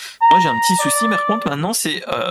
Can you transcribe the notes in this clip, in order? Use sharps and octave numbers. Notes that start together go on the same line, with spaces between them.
A#5
D5